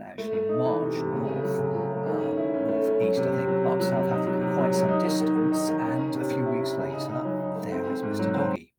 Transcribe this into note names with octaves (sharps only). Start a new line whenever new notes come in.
A3
A3
D#4
E3
C3
C3
C#3
A3
F#3
C#3
F#3
A3
D#3
C#4
E4
C#4
A3
C#4
F#3
C3
C3
F#3
C3
F#3
C3
D#4
F#3
C3
F#3
F#3
D#4
D#3
D#3
D#3
D#4
D#3
C#4
C#4
C3
C3
E4
E4
C#3
D#4
D#4
F#3
D#4
A3
C4
C4
G#2
F#3
C4